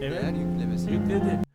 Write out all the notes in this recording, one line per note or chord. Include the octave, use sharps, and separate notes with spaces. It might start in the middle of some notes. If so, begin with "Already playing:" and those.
Already playing: G#4
F2 D3 F3 C4
G2 F3 G#3
G4
F4